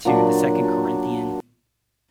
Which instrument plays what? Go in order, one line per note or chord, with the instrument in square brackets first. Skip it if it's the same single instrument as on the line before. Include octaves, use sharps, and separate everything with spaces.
[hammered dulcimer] A#2 F#3 D4